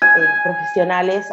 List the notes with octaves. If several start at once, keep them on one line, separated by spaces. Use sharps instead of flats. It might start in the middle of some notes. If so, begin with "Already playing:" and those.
G#5